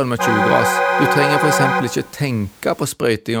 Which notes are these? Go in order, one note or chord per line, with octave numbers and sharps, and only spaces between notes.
F#3 B4 G5 G#5 C6 D#6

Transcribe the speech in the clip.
en mye ugras. Du trenger eksempel ikke tenke på sprøyting